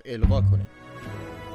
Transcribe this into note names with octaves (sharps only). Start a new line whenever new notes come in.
G2